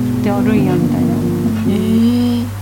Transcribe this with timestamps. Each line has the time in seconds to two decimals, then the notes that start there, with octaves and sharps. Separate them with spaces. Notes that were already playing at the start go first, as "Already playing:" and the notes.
Already playing: B2 G#3
0.14 G#3
0.35 B3
0.56 D3
0.78 A#3
1.00 A#3
1.22 F3
1.43 A3
1.65 F#3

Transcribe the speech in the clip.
てあるんやみたいな。えー、